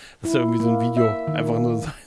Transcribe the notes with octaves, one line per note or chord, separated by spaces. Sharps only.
E4
A#3
E5
D#3
A#3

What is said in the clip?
Das ist ja irgendwie so ein Video. Einfach nur das